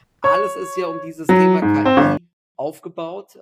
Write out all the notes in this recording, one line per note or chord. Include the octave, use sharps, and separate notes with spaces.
C#5
F#3
G#2
C4
G1